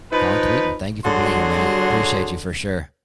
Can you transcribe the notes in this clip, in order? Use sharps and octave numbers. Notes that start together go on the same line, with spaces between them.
F3 D#4 B4
D3 F#3 F#4 G#4 C6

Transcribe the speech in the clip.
Collin Tweten, thank you for being Thank here, man. you. Appreciate you for sure.